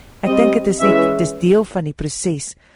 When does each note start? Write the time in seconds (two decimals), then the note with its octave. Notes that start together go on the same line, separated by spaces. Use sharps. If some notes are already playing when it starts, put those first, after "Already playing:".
0.24 G3 C4 D#5
0.80 E3 G#3 C#4 E5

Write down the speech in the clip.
Ek dink dit is net dis deel van die proses